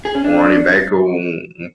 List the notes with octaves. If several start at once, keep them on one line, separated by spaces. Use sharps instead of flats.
G#4
C#4
D4